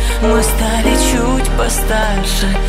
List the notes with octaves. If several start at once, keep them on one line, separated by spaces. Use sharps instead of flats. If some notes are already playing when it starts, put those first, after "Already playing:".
A4 D#5
D2
C4 D#4 F4 G#4
C2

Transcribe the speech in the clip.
мы стали чуть постарше.